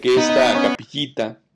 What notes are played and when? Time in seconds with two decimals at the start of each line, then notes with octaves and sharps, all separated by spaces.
0.17 B3 D#4
0.29 D#4
0.42 D#4
0.55 C#4